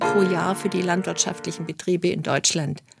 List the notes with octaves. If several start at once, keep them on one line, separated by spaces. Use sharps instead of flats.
D3 A#3 F4 G#4 A5 B5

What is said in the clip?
pro Jahr für die landwirtschaftlichen Betriebe in Deutschland